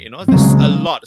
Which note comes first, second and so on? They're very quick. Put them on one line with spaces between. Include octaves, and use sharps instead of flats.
C4 F#3 C#3 G#3